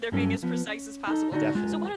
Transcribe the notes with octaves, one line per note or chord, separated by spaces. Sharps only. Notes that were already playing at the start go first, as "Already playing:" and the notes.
G2 F#3 C#4 A4
F3 B3
C#4
D#4 A4
D3 D4 D#4 F#4
G#3 F4